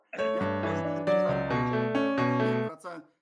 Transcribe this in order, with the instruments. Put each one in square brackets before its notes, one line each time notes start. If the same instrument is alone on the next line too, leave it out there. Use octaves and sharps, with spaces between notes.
[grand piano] A3 C#5
G2
E3
D4
F#3 D5
C#2
B2
A3
C#4
B2
A3